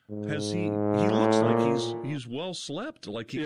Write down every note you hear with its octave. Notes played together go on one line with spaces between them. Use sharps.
G#2
A2
A#2